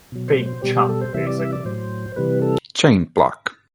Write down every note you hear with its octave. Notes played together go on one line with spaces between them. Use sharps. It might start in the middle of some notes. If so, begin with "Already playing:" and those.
B2 F#3
C5
C5
B2 G3 G4
G4
A4
C5
C3 E3 G3 E5
D5
E5
D5
A2 F#3 C5
C3 E3 G3 B4
A4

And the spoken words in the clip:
big chunk, basically. Chain block.